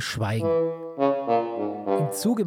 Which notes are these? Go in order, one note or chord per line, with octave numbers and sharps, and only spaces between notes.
E3
C#3
A#2
G#2
G2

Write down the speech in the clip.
schweigen. Im Zuge